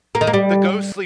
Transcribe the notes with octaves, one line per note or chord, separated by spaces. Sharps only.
A#3
D#3
A#3
G3